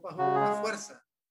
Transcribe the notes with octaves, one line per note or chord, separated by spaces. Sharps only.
C#3 F#4
G#3 G#4